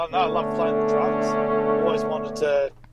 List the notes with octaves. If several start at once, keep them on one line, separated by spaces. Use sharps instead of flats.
D3 A3 B3 C#4 D4